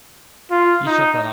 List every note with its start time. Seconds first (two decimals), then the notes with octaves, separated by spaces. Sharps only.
0.51 F4
0.86 D#4